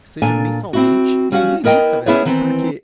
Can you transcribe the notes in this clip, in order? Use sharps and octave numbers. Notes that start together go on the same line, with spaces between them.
A#2 D4 A4 G#5
C4 E4 F#4
G3 C#4 F#4 F5 F#5
B3 E4 A#4 D#5 G5
B3 C#4 E4 G#4 B4 C#5
D#3 E3 B3 C4